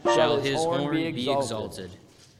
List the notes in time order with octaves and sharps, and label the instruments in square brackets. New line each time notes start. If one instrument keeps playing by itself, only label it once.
[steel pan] F4 D5 A#5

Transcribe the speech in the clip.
shall his horn be exalted.